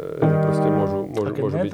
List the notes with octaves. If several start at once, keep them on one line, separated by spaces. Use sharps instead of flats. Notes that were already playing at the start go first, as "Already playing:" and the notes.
D#3 G3